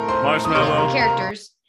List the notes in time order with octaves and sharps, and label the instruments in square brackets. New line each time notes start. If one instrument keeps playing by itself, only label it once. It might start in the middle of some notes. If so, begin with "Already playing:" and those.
Already playing: [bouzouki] A2 A3 C4 [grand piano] A#4 A#5
[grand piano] C5 C6
D#6
[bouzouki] C3 D#3 A#3 [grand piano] C#5 C#6
[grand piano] C6
A#4 A#5
A#4 A#5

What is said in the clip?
Marshmallow, the characters,